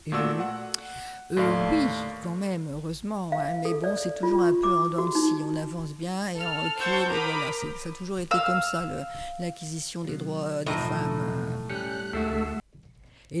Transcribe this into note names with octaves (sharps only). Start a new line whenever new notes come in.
A#2 A3 F#4 D5 E6
F#5
D#2 A2 A4 D5 F5 C6
F5
A4
D5
F4
C#6
D6
F#4
D#4
A4 F6
C5 F#5 A5 C#6 E6 G6
A#4 A#5 B5 D6 D#6
F5 E6
C3 F#3
B1 E2 A2 F3 D#4 D#5 A#5 C#6
G3 C#4 G4 F#6 G6 C#7
D2 G#3 A3 E4 F#4 A4 B6 C7